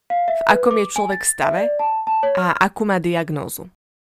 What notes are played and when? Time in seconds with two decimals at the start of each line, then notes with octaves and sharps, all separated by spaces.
0.10 F5
0.28 E5
0.50 B4
0.71 D6
0.96 G#5
1.12 A6
1.43 E5
1.57 D5
1.79 A5
2.07 A5
2.23 C#5
2.38 F6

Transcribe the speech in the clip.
v akom je človek stave a akú má diagnózu.